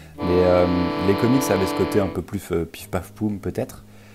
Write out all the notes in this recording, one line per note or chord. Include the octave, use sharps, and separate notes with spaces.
D3 E3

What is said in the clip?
Mais euh, les comics avaient ce côté un peu plus euh, pif paf poum peut-être,